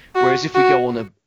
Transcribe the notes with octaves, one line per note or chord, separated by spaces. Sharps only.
F#4
F#4